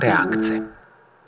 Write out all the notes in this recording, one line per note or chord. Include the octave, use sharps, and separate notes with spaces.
E3
D#3
C#3
F#3
A2